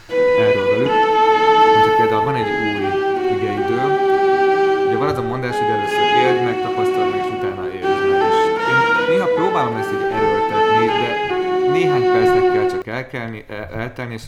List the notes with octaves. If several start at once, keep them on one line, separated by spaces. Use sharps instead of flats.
B4
A4
G#4
G4
F#4
G4
G#4
G#4
F#4
G4
A4
A#4
B4
A4
G4
A4
A4
G#4
F#4